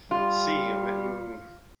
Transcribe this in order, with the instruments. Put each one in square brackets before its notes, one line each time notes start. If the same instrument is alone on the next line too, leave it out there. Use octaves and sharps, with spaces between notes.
[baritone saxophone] G3 [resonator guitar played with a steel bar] F4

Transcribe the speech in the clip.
Sí, me- mm,